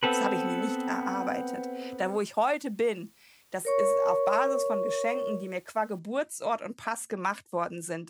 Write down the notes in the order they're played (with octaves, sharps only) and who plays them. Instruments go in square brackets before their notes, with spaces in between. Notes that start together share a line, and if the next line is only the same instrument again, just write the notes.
[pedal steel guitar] B3 C4 A4 B4
[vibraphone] A#4 C#5 C#6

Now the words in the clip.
Das habe ich mir nicht erarbeitet. Da, wo ich heute bin, das ist auf Basis von Geschenken, die mir qua Geburtsort und Pass gemacht worden sind.